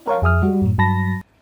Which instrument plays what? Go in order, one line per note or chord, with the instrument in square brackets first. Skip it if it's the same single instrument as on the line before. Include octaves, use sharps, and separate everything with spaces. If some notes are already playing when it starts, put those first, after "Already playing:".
[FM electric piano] A#4 C#5 F5
F2 G#4 E5 D#6 F6
G3 F#4
F#2 A2
G2 F#3 A5 B5 A#6